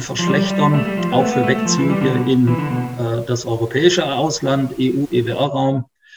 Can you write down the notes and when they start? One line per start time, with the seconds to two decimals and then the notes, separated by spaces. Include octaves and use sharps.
0.19 F3
0.27 G3
0.50 G3
0.74 A3
0.85 G3
0.97 F3
1.12 B3
1.20 A3
1.32 B3
1.44 A3
1.55 A3
1.66 F3
1.78 E3
1.90 G3
2.01 D3
2.13 B2
2.47 E3
2.58 D3
2.70 B2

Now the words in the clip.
verschlechtern, auch für Wegzüge in äh, das europäische Ausland, EU-EWR-Raum.